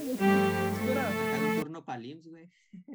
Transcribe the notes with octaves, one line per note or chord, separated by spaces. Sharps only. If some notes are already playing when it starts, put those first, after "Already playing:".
G2 F3 G3 A3 G4
A3 A4
A#2 F3 A#3